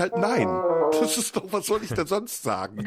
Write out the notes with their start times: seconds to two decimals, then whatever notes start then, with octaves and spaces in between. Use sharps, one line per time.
0.12 A#3
0.41 F#3
0.63 F3
0.69 E3
0.82 D3
0.88 D#3